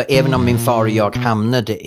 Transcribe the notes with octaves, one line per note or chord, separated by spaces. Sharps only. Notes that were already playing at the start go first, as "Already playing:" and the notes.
D#3
F#2
A#2
B2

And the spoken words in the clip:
även om min far och jag hamnade